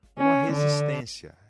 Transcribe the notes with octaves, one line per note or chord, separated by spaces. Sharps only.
C#4
D3